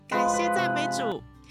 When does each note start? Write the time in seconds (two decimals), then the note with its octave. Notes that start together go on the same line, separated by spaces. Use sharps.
0.12 F3 G#3 B4
0.33 B4
0.56 C3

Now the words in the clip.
感谢赞美主。